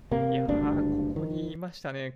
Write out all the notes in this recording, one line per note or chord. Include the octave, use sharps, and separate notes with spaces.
C3 A#3
F#1 D2 G2 D4
D#3